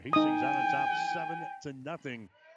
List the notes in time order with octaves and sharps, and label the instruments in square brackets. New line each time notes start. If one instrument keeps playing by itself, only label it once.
[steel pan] D#4 D#6 [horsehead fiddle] G5 G#5